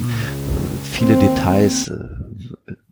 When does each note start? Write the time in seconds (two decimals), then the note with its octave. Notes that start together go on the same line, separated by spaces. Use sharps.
0.11 C#2
0.97 D#2 C4